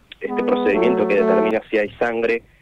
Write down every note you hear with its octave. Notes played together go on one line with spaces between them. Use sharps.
G#3 B3
F#3 A3
F#3 A3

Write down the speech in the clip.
este procedimiento que determina si hay sangre